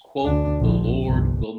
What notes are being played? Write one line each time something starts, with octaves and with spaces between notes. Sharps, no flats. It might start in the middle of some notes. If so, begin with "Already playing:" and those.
D2 D4
A#1
G1 C2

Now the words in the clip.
quote, the Lord will